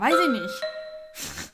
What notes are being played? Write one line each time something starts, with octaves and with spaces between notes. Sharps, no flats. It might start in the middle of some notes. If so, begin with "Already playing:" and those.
C5 E6 F6
D#5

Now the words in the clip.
Weiß ich nicht.